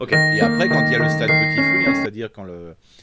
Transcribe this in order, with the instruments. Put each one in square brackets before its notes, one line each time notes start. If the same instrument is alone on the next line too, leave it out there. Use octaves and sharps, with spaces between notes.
[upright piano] D#3 [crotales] A#6
[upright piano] A#3
D#3
D#3
[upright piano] D#3 [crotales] C7
[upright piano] C#4
C#4